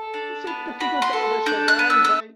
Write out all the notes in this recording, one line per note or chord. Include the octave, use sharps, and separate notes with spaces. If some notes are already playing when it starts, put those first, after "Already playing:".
Already playing: A4
D4
B3
F#4 B5
C6
A4
D4 G6
F#6
B3
E6
E6